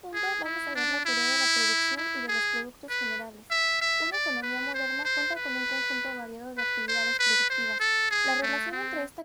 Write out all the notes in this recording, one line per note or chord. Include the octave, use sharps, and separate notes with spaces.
G#4
E4
D4
E4
E4
G#4
B4
E5
E5
D5
B4
C5
C5
B4
B4
C5
B4
C5
A4
G#4
A3
C4